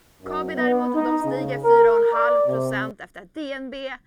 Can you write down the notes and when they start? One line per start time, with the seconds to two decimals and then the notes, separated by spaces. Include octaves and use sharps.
0.22 F#2
0.56 B3
0.94 D#4
1.24 C#3
1.62 A#4
2.11 D5
2.47 C3